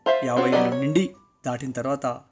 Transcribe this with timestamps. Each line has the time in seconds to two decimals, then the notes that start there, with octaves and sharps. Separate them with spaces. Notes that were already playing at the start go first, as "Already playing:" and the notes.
0.06 F4 C5 E5 F5
0.36 C4 C#4 F4 F#4 C5
0.52 F#3 B3 G4 D5 D#5
0.72 C#5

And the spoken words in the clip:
యాభై ఏళ్ళు నిండి దాటిన తర్వాత